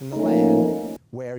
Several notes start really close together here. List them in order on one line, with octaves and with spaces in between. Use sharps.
D#4 A3 C#4 F3 A#3